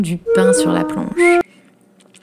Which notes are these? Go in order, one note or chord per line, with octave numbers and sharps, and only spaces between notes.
A#4
B4
D#4
F4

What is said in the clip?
du pain sur la planche.